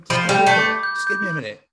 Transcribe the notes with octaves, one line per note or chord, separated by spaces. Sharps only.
F3 B5
G3
G6
A3
D6
G6
G6